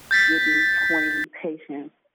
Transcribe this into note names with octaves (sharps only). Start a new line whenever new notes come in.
G6 A6 B6